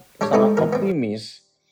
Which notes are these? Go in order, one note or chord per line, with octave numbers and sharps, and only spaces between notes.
G3 D4 G4 C#5
G#3 A3 B3 D#4 E4
E3 A#4
B3 C4